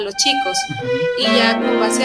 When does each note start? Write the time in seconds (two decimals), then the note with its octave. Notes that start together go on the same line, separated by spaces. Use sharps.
0.17 G5
0.84 B4
1.22 G#3 A#3 C#5 E5 G5
1.59 A#3 C4 D#4 F4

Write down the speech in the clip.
los chicos. Y ya con base